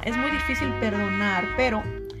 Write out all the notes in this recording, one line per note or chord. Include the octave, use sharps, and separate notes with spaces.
D#4
D#4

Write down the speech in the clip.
Es muy difícil perdonar, pero